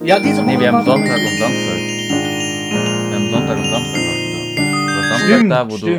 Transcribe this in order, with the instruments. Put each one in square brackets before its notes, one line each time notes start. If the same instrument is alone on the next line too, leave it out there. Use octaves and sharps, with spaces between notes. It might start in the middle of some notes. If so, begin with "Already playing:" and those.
Already playing: [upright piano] F3 A#3 D#4
[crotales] D7
[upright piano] G#2 D#3 G#3
[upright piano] D#3 G#3 D4 [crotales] D7
[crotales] C7
A#6
G7
F7
D#7
[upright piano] A#2 G#3 C4 D#4
[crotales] D#7
F7
G7
[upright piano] G#2 D#3 G#3 D4 F4 [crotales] F7
[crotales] G7
D#7
F7
[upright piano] A#2 F3 G#3 [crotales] D#7
[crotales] F7
[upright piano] F2 D3 G3
[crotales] D#7
F7
G7
G7
[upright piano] A#2 F3 C4 D#4 [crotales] C7
[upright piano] D3 G3 D4 [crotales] C7
[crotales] D#6
G6
G#6
[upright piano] F3 G#3 [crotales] A#6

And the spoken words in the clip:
Ja, diese Woche. Nee, wir haben Sonntag und Samstag. Wir haben Sonntag und Samstag warst du da. Du warst Samstag Stimmt, da, wo stimmt.